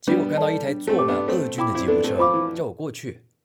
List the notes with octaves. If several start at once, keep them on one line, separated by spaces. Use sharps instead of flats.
G3 B3 D4
A4 D5 A5
D4
A3 C4
G4 C5 G5 D6
B3 D4
A3 C4 C5
E4 G5 B5 D6
C4 E4
B3 D4 A4
A3 C4
F3 C5 F5 B5 D6
E3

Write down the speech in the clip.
结果看到一台坐满俄军的吉普车，叫我过去。